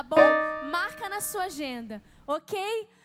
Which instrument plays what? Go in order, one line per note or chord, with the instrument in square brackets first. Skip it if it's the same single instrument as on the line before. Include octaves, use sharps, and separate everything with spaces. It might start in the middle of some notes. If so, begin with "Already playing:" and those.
[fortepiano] D#4 D5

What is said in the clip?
bom? Marca na sua agenda, ok?